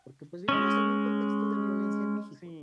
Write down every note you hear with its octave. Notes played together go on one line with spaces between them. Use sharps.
G#3 C#4